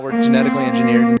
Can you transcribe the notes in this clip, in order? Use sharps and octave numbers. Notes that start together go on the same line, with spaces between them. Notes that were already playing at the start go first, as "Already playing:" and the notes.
A#3
C4
A#3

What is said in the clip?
were genetically engineered and